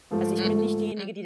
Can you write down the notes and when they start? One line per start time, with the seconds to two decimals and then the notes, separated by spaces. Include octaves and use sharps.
0.11 G#2 F3 A3
0.44 G#2 F3 A3